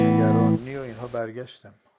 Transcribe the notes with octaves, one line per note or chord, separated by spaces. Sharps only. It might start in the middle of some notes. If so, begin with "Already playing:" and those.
Already playing: A2 E3 B3